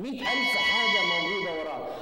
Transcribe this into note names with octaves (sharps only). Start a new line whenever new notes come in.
B5 C#6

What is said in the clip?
مئة ألف حاجة موجودة وراه.